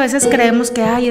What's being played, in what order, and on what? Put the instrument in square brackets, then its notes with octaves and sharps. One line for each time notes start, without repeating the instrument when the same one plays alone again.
[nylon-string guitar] B3 A#4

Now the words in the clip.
veces creemos que, ay,